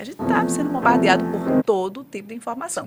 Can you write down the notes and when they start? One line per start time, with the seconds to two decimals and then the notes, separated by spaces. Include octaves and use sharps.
0.19 E2 C3 F3 A3
0.82 E2 C3 F3 A3
1.46 C3 D#3 G#3 C4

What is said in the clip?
A gente está sendo bombardeado por todo tipo de informação.